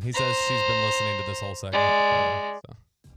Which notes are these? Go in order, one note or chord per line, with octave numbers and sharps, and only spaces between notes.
C5 A#5
G#3 D5